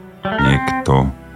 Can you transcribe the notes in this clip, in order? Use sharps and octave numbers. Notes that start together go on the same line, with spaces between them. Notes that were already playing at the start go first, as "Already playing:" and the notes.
G3
A3
A#4
D4
C4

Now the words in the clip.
někdo